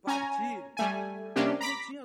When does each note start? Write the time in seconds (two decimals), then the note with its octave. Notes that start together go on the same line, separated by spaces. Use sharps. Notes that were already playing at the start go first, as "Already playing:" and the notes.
0.07 C#4 G#5 A#5
0.77 G3 A3 G#5
1.36 C3 G3 A#3 C#4 D4 G4
1.61 A#5 B5 D6 B6